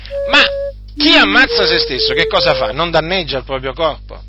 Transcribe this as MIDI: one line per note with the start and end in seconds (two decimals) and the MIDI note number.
0.11 0.68 73
0.97 1.47 62
1.48 1.86 70
1.97 2.29 69
2.38 2.70 72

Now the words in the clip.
Ma chi ammazza se stesso che cosa fa? Non danneggia il proprio corpo?